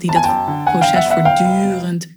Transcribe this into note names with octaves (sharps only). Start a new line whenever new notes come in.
G1 A5
G#5
F#2 G5 A5
D3
D3 F#5 G#5
G1 F5 G5
E5 F#5
G1
E5 F#5
F1 F5 G5
F1
F1